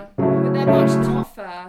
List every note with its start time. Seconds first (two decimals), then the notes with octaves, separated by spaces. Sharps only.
0.18 C#3 F#3 A3 E4
0.67 C#3 F#3 A3 E4